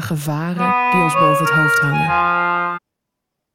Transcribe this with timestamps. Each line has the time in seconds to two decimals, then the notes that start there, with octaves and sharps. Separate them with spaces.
0.59 B3
1.14 C#5
1.45 A#4
1.92 G#5
2.08 F3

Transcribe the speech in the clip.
gevaren die ons boven het hoofd hangen.